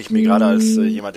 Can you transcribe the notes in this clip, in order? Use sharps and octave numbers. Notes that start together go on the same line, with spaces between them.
A3